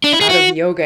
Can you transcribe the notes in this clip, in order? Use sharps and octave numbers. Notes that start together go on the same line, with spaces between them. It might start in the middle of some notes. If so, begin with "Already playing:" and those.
D4
E4
G#4
F#4